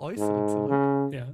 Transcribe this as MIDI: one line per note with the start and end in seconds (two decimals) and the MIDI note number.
0.17 0.67 44
0.68 1.07 49